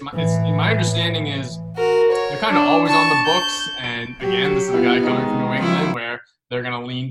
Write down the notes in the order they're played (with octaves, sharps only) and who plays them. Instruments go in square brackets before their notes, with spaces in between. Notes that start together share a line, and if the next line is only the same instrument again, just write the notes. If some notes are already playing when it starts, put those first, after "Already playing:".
[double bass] A2 E3
[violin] F#4 A#4
C#5
D4
A5 C#6
G6
[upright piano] D7
[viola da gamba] F#3 [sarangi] G4
[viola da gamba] B3 [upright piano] E4 F4
[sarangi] D#3 [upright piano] G#3 D#4
[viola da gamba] F3 F#3 E4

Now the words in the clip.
My, my understanding is they're kind of always on the books. And again, this is a guy coming from New England where they're going to lean